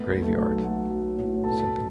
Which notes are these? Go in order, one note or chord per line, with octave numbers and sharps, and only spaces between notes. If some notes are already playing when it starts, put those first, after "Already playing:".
Already playing: A3 B3 B4
B1
A3 A4
B1
A3 F#4 F#5
F#3
A2
B2 A4 A5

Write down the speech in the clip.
graveyard, something